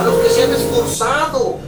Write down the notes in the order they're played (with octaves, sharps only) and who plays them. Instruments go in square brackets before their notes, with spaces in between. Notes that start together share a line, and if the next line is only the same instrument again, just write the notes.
[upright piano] F1 [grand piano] A#4 C5
[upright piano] C#3
F1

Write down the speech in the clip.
los que se han esforzado,